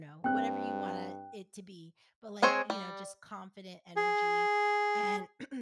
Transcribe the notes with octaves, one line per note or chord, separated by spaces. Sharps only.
G2 C4 G5 F#6
G#3 C4 G#4 C5 C#5
G3
G#4